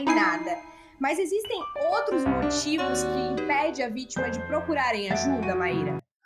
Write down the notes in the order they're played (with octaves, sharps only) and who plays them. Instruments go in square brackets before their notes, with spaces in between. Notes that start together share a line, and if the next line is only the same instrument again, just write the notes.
[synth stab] D#4 E4 G#5 C7
[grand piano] F#7
D6
D5
D5
C4
C2
D4
[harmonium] D#2 D5 [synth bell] C4 C#5 C6 [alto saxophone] F#4
[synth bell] D#4 G4 B4
[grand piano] F2 [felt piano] C5 G6
[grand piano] F2 F#3 D7 [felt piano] E5 F#5 A6
[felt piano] F#4 D#7
[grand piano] F#2 C#3 E3